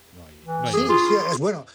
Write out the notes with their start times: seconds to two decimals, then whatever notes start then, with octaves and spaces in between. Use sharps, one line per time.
0.45 E3
0.74 G#4
0.89 F4